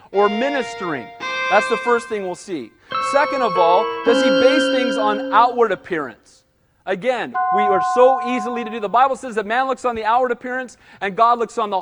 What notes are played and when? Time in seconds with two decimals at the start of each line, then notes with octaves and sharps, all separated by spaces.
0.14 A#4 F5
1.21 C5 D6
2.92 C5 C#6 E6
3.56 E4 A#4
4.07 C#4 C5 F6 G6
7.34 F#5 C6 F#6